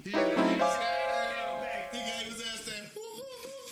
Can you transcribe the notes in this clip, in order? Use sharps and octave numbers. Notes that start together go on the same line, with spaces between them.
D#4 E4 G4 B4 C#5
F#3 A3 C4 C#4 D#4 E4
C5 C#5 E5 F5 G#5 D6